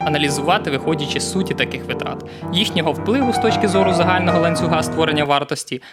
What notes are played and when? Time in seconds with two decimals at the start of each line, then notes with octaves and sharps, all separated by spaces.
0.01 F2 G5
0.27 D3 G3 A#3
0.54 F2
0.81 D3 G3 A#3
1.08 F2
1.34 D3 G3 A#3
1.61 F2
1.89 D3 G3 A#3
2.15 G#1
2.41 G2 E3
2.68 G#1
2.95 G2 E3
3.21 G#1 G5
3.35 F#5
3.48 G2 E3 F5
3.74 G#1 E5
3.82 F5
3.91 E5
4.01 G2 E3
4.28 F#1 D#5
4.55 E2 B2